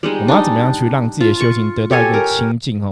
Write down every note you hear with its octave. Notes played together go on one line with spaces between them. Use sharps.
G3 G#3 D#4
D4 D#4
F4
C#6
G4 A4 C#5 G#5
A#4